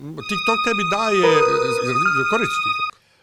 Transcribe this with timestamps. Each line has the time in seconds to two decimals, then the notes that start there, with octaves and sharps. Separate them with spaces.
0.18 D#6
1.23 A#4 B4
2.06 F6